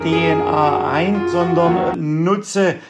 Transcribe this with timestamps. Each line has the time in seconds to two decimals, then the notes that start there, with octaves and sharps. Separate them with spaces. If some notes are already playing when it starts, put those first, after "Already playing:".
Already playing: F#2 F3 A#3 C#4 G#4 A#4
0.13 G#4
0.63 F#4
1.14 F4
1.40 F#4
1.60 F4
1.65 D#2 D#3 F#3 F#4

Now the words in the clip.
DNA ein, sondern äh, nutze